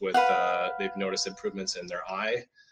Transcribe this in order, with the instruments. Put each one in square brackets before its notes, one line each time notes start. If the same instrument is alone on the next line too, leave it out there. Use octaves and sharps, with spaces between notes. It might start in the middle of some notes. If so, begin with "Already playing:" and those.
[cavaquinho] B4 F5 F#5